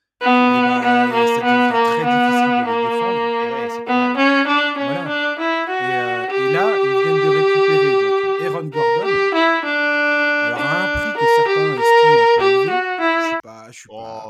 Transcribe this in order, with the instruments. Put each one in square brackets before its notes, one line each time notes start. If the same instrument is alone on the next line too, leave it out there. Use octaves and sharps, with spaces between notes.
[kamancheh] B3
B3
A#3
B3
A#3
B3
A#3
B3
C#4
D4
C#4
D4
E4
F#4
G4
A#4
G4
E4
D4
D4
A#4
G4
A#4
G4
F#4
E4